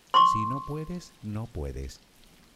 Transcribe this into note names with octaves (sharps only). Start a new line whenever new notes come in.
C6 C#6